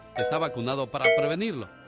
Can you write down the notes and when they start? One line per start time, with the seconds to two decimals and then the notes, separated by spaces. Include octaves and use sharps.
0.16 B4 D#5 F#5
1.04 A#4 E5 C#7